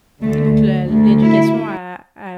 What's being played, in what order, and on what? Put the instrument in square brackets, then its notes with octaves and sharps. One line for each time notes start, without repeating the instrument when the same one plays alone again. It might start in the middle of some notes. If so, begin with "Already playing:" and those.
[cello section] D2 D3 A3
D2 D3
E4